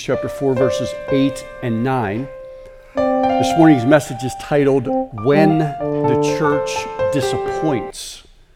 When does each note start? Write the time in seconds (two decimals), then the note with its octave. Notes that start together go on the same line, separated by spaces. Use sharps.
0.13 D5
0.56 C5
0.61 D5
1.08 C5
2.97 C4 D5
3.23 G5
3.29 F5
3.50 F5
3.60 G5
4.86 C4
5.18 D6
5.34 G3
5.50 F5
5.80 D3 D5
6.04 A4
6.28 C5
6.44 A4
6.52 C5
6.76 A4
6.99 C5
7.22 G4
7.46 G4